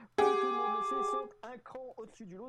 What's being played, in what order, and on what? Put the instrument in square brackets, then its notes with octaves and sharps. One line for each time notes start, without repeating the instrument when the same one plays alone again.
[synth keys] G4 F#5 G5 [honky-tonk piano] G#4 [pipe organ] D6